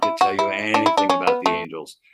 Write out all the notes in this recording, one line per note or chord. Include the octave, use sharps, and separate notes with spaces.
E4
F#4
E4
D4
E4
D4
C#4
B3
A3